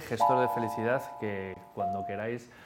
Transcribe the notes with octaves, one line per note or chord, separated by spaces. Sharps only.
D5 F5 G#5 A5 B5
F5